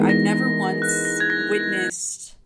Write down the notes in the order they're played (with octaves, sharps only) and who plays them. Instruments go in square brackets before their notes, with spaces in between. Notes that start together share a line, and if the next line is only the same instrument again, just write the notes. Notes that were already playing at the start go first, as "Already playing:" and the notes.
Already playing: [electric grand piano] E3 G#3 B3 D#4 A#4
[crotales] A#6
F#6
A#6
G#6
A#6